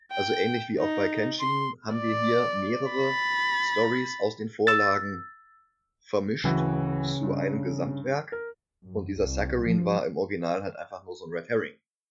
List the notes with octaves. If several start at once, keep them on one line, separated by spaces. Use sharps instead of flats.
G5
D#4
C6
D5
B5 A6
E6 A6
D1 C#3 E3 F#4
G2
A#4
F#2
C2
F3